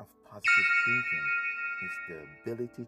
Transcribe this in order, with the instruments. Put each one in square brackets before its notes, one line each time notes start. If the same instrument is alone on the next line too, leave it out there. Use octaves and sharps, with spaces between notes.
[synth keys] F6 A#6 C#7 D#7 E7